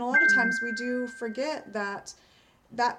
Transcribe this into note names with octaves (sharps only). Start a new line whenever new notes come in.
G6 C7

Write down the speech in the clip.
a lot of mm-hmm. times we do forget that that